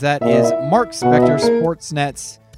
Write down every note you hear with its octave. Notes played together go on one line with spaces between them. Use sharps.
A#2 E5
D#5
E4 E5
B2 F#4 F#5
D#5
E4 E5
G#4
A#3 A#4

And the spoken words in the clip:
That is Mark Spector, Sportsnet's